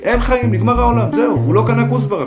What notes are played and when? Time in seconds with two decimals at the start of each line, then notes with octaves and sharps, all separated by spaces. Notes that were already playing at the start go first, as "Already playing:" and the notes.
0.14 F1
0.43 A2
0.75 A#1
0.93 A#2
1.13 D4
1.36 A#2
1.69 C#3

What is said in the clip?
אין חיים, נגמר העולם, זהו. הוא לא קנה כוסברה,